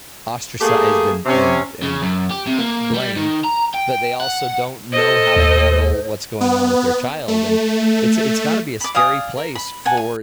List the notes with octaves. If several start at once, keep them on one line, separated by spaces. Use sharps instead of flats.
A3 A#3 G4 G#4
C3 C#4
C#3
F#2
G4
C3
A#3
G3
D#3
A#5
G5
F#5
A4 C5 D#5
D#2
B3
A3
B5 D6
D5 F5 G#5 D#6
A#4
B5
F#5 G#5 A5
G#5